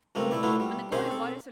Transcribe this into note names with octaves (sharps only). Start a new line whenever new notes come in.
C#2 G2 A3 A#3 C4
A3 E4 D5
F#3 A3 B3 D4 E4 F4
G3
D#3 C4 C#4 G4 G#4 C5
C4 A4